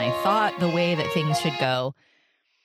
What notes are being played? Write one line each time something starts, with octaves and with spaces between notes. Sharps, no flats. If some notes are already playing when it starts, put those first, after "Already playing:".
Already playing: C#4 F4 D#5
G#4 C5
A#4 C#5
F4 G#4 F5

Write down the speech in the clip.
I thought the way that things should go.